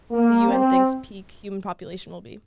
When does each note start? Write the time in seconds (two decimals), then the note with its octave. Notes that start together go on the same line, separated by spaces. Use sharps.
0.11 A#3
0.48 C4